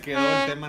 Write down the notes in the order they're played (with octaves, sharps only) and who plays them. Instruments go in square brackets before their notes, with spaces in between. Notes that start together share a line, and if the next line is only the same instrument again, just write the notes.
[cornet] C#4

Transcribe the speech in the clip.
quedó el tema